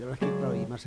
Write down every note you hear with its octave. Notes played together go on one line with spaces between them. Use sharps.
C#2 F#3 G#4 D5